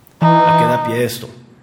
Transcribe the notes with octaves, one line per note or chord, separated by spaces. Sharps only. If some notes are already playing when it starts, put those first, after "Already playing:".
E3 D#4